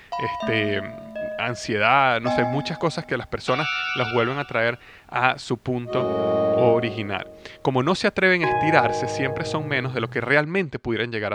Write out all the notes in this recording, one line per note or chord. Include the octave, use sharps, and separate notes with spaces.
F5 B5
A3 E5
D#5
B3 D#5 G5 G#5
F#5 D6 E6 F6
F#2 A2 G#3 F#4 D#5
G#2 B2 D#3 F#4 G#5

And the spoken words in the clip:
este, ansiedad, no sé, muchas cosas que las personas las vuelven a traer a su punto original. Como no se atreven a estirarse, siempre son menos de lo que realmente pudieran llegar